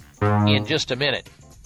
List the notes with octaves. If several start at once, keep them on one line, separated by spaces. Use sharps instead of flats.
G#2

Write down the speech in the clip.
in just a minute.